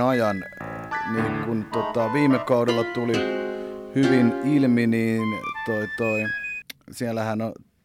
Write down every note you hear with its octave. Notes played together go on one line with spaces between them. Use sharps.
G#6 B6
A1
A5 D6 F#6 G#6 A6 B6
E2 A2 D3
G#3 A3 D#4 A#5 B5
B4 A5 C6
D#4 D5 E5 A#5 C6
F4 F5 B5
G#3 C4 F#4
C#4 F4 G4
C6
D6
A5
A6
D#7
G#6
D#7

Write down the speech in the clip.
ajan. Niin kun tota, viime kaudella tuli hyvin ilmi, niin toi, toi, siellähän on,